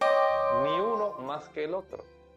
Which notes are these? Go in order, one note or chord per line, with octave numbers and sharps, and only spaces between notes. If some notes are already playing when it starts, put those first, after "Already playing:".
C#5 D#5 G5 C6 D6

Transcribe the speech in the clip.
ni uno más que el otro.